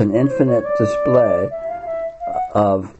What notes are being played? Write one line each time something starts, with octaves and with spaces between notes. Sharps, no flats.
C#5
C5
C#5
D5
E5
F5
E5
F5
F#5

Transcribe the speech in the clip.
an infinite display of